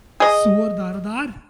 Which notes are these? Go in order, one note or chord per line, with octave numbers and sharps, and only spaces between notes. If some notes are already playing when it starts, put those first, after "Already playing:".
G#4 D#5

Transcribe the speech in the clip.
sår der og der.